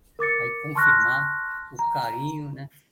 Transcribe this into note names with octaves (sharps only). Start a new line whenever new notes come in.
A#4 D6 A6 C#7
A5 C6 C#6 F6 F#6 A#6
A#5